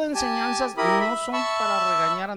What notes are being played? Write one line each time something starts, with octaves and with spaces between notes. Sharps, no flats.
G4 G#5 A5
E4 G4 A#4 B5 D#6
E5 B5
E5 A5 B5 C#6 E6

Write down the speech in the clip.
de enseñanzas no son para regañar a